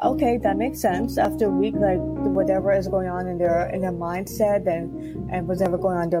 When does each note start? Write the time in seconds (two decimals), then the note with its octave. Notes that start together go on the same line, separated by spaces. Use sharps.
0.03 C#2 C3 F#3 D#4
0.40 C#4
0.45 D#4
0.88 C#2 C3 F#3 C#4
1.17 D#4
1.44 C#4
1.73 C#2 C3 F#3 D#4
1.95 D#4
2.16 C#4
2.38 D#4
2.58 C#2 C3 F#3 F4
2.86 F#4
3.16 A#4
3.44 C2 A#2 F#3 C5
3.58 C#5
3.72 C5
3.86 A#4
4.29 C2 A#2 F#3 A#4
4.50 A4
4.72 C#4
4.82 F4
4.93 D#4
5.15 C2 A#2 F#3 F4
5.36 F4
5.57 F4
5.78 F#4